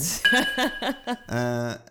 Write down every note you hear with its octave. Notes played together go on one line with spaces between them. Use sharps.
G#6 F#7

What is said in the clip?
shit. Eh,